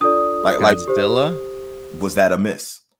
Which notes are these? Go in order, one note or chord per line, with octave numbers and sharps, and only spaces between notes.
D4 F4 A4 D5 D#6
G4 C5